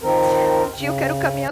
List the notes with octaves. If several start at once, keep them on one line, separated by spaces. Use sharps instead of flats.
D#3 F3 C4 A#4
C#3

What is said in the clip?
Um dia eu quero caminhar